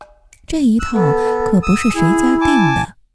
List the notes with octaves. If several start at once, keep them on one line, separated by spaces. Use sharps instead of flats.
E6 F#6
B3 A4
D#6 E6
E4 G#4
G#5 A5 D6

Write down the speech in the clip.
这一套可不是谁家定的，